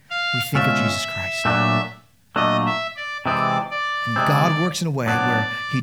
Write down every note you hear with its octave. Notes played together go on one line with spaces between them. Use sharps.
F5
B2 G#3 C#4 F4 E5
A#2 F#3 A3 D4
A#2 F#3 A3 D4 D#5
E5
D5
C3 E3 G#3 C4 D5
D5
C3 E3 G#3 C4
A2 F#3 B3 D4 F#4 D5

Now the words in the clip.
We think of Jesus Christ. And God works in a way where he